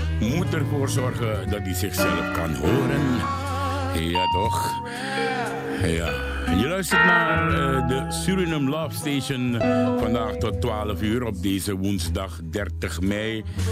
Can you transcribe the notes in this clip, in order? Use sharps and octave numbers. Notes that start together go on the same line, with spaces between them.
A1 D3
B1 D4 D5 F6 D#7
B2 E3 F3 A#3
C#6
A#5
A#4
B4
B3
A3 A#4
E3
B3 E5